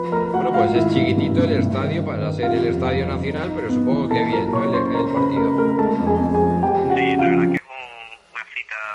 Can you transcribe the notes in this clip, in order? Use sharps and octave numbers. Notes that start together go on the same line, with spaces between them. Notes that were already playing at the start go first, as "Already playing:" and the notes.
Already playing: F3 B4 B5
A3 A#4 A#5
A3 F#4 F#5
G#2 F4 F5
D#3 E4 E5
G2
G2
G2
G2
D#3
D#3
D#3
C3 F4 F5
F2
F2
F2
D#4
D#4
B3
E3
A#2 A4 A5
F#3 A#4 A#5
A#2 C#5 C#6
C#4 C5 C6
C#3 A#4 A#5
C#3 B4 B5
A3 A#4 A#5
A3 A#4 A#5
G#3 A4 A5
F2
G#4 G#5
F2
G#4 G#5
F3
F3 G4 G5
C#3
F#4 F#5
C#3
F4 F5
F3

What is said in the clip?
Bueno, pues es chiquitito el estadio para ser el Estadio Nacional, pero supongo que bien, ¿no? El, el partido. Sí, la verdad que es un- una cita